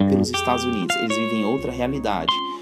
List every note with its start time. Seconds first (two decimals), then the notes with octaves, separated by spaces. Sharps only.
0.01 G2
0.34 G4
0.90 F5
1.10 C#5
2.29 C6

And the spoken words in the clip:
pelos Estados Unidos. Eles vivem em outra realidade.